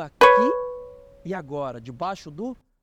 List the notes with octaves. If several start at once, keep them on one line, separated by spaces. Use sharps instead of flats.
B4 C#5